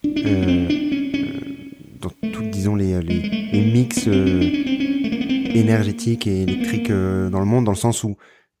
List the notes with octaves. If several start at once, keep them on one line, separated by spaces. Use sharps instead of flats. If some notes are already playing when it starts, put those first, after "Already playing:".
D4
D4
C#4
B3
C4
D4
C#4
C#4
A3
G#3
G#3
A3
A#3
B3
C4
C#4
D4
C#4
C4
C#4
A3
A#3
B3
C4
B3
A#3
B3
A#3